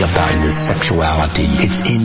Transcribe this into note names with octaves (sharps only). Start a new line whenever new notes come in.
D#3
E3
F#3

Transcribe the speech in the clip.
about the sexuality. It's in